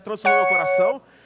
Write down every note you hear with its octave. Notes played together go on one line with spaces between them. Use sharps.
C#5 F#5 C#7